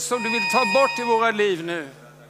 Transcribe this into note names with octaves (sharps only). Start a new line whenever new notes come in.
A#5 D#7